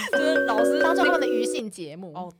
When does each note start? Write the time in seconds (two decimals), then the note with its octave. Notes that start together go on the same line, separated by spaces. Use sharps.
0.13 C#4 F#4 B4 C#5
0.36 C#5
0.58 C#4 F#4 B4 D5
0.81 C#5
1.03 D#4 F#4 B4 C5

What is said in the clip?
就是老师当做他们的余兴节目哦。